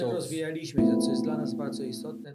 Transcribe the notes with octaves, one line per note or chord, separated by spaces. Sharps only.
A3 B3 C4 E4 F4